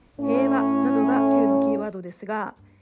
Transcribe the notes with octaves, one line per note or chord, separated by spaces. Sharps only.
A2 C#4